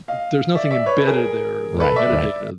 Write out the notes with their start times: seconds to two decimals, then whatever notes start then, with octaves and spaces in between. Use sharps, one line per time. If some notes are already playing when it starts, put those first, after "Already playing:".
0.08 D#5 F5
0.55 D5 E5
0.71 D5 E5
0.86 B4 C#5
0.97 A4 B4
1.07 G#4 A#4
1.80 A4 B4
1.96 D5 E5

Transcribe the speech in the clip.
there's nothing embedded there, like right, metadata right.